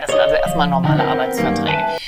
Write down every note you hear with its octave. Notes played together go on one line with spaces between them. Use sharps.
C#5 D#5
F3
D3 F3 D4 D#4
B3 C4 A#4 F5 G5
F#2 D#3 G3 A#3
B4 E5 G#5 A5